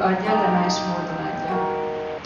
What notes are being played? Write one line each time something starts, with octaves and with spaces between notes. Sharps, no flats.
D#4 G4 A#5 D6
F#4 A#4